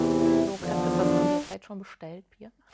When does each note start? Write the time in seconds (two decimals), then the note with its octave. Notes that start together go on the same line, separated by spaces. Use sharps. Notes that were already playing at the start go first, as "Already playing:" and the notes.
Already playing: E2 C3 E3
0.21 E4
0.61 E2 D3 F3
1.02 D4